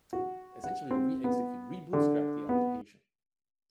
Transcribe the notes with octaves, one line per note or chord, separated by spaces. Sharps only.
F#4
F#5
C4
B3
D3
B3